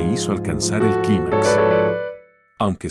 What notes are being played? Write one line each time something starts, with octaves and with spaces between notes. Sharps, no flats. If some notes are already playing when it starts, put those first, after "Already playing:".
Already playing: G#2 F3 F4 G#4
F3
G#2
G#2
F3
G#2 F#4 A4
F3
F3
G#2 A4 C#5
B4 D5
G#2
A4 C#5
F3 B4 D5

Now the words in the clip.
hizo alcanzar el clímax. Aunque